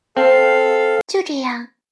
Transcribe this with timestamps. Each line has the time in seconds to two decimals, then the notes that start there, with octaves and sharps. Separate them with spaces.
0.17 C4 A4 F5